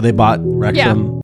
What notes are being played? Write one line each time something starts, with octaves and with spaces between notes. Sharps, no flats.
E2
B2
C#4